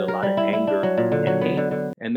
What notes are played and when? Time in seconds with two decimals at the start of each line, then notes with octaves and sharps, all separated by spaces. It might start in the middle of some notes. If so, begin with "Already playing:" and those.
Already playing: F#3
0.08 A#4
0.23 G3
0.37 E4
0.53 E4
0.67 D4
0.83 F#3
0.98 A#2
1.12 D3
1.27 F#3
1.41 B3
1.57 D3
1.71 D3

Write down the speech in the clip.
a lot of anger and hate. And